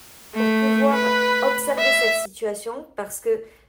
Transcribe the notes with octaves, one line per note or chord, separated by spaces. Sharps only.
A3
B4
E5